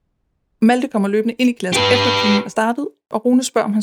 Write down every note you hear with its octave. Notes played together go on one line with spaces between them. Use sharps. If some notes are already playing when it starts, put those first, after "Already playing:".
G4 B4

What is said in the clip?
Malte kommer løbende ind i klassen efter timen er startet, og Rune spørger, om han